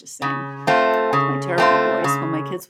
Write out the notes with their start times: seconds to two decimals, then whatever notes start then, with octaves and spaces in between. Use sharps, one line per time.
0.22 C#3
0.67 A3 C4 F4
1.13 C#3
1.58 A3 C4 F4
2.04 C#3